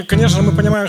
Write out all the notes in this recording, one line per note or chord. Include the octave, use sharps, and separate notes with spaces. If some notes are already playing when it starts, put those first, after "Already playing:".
F#2 D3 E3
F3
E3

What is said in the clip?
конечно, мы понимаем,